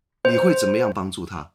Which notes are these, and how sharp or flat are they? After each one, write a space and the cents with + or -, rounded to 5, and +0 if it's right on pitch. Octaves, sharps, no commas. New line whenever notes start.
C5 +0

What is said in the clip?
你会怎么样帮助他？